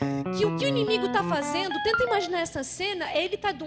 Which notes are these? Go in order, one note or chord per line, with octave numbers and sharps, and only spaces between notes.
C#3
F#3
E3
C#3
B3
F3
D4
G#5
F6
F5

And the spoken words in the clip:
que o que o inimigo está fazendo, tenta imaginar essa cena, ele está de um